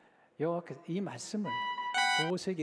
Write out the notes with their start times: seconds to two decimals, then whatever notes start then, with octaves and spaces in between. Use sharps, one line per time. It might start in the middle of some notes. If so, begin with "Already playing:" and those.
1.46 B5
1.94 F#5 G5 B5